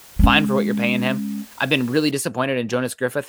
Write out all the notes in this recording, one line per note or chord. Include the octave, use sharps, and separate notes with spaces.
G#3 C#4